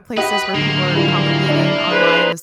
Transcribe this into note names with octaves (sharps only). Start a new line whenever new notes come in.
F#4 G4 B4 D#5
D3 F#3 G#3 A#3 C7
E3 G3 F4
D4 E4
G#4 B4 C5